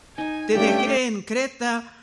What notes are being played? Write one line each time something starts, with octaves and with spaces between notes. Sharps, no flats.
D#4 G#5
G2 A3 C#4 G4 D5 G5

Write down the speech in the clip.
te dejé en Creta